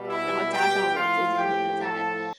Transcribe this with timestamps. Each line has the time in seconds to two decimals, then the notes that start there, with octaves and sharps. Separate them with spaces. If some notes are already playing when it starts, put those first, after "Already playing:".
Already playing: B2 G3
0.08 E4 E5
0.51 G4 G5
0.94 A2 F3 F4 F5
1.37 G4 G5
1.81 A4 A5